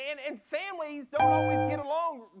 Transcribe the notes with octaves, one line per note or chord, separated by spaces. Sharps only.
G#2 G5